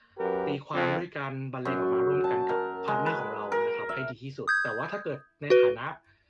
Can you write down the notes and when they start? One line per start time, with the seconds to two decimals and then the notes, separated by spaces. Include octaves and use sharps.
0.18 F#2 G4 A#4 B4
0.74 F2
1.65 F#2
2.24 A5
2.49 A#4
2.88 G#3
3.06 B4
3.52 A#4
3.89 E5
4.48 D#6 G6 G#6
5.50 F#4 B4